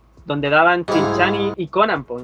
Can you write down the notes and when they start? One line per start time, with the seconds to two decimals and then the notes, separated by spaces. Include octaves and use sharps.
0.88 G#2 G3 G#3 E4 F5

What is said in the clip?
donde daban Chinchan y, Conan,